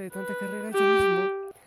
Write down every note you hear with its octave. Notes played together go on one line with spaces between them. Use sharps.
B4
G4